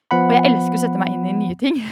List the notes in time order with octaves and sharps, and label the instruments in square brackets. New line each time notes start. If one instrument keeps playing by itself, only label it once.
[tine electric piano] F3 B3 F#5 B5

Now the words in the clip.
Og jeg elsker å sette meg inn i nye ting.